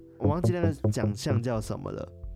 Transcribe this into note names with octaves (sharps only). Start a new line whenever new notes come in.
G2
A2
G2
G#2
G#2
G#2